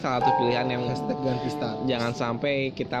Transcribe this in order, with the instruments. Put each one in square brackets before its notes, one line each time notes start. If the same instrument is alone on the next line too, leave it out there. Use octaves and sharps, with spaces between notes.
[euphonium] D3 [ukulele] C5 G#5 A#5 [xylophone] G5